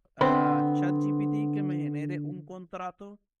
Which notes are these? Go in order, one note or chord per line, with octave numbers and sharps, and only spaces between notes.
D3 B3 C4 C5 B5